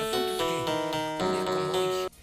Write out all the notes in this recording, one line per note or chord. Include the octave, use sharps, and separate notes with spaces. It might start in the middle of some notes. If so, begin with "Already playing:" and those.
Already playing: A3
F#4
E3
D#3
D#3
F#2
F#2
F#3